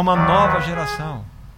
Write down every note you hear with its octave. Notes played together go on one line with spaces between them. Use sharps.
D#2 D#3 F#3 D5
B4
G#4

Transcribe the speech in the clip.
uma nova geração.